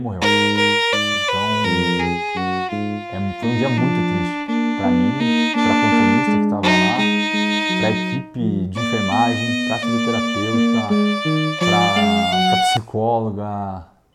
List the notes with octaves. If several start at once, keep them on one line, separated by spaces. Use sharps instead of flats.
G#2 A#4
A#4
G#2 D5
B4
F2 A#4
G#4
F#2 F#4
G#2 F4
A#2 D#4
F3 D4
A#3 D4
B3
A#3 D#4
A#3 D4
A#3
G#3
F#3 D#4
G#3 D#4
G#3
F#3
F3
A#3 D5
B3 D#5
B3
A#3 D5
A#3
G#3 D5
D#3
F3 D5
G#3 F5
F#3 F#5